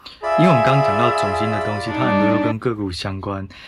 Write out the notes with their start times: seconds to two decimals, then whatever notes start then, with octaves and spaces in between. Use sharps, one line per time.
0.23 F4 G#4 D5 E5 B5
1.87 G3 D4 D#4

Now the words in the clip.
因为我们刚刚讲到总金的东西，它很多都跟个股相关。